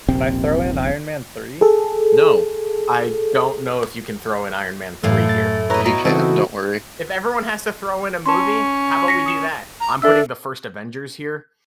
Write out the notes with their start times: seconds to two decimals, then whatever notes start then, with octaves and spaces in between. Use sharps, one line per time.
0.09 D#1 A#1 C3 C4
1.61 G#4 A4
5.04 F#2 A2 E3 A3 F5
5.29 A6
5.70 E4 B4 C#5 D#5 A#5
5.86 B2 C#5 A#5
6.05 C#3 E3 C4 D#4 E4 F#4 A4
8.26 C#4 A5 C6
9.08 A#6 B6 C#7
9.26 D#6 C#7 E7
9.80 A#5
10.02 D4 A4 E5 E6